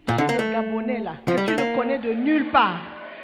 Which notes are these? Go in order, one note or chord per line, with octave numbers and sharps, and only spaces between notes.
A#2
D3
A#3
A3
F3
G3
A3
A#3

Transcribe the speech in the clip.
chez le Gabonais, là, que tu ne connais de nulle part,